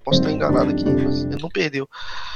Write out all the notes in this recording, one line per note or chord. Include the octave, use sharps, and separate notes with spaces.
G#1 G2 D#3 C4
F2 D#3 G3 D4
F2 C3 G3 D4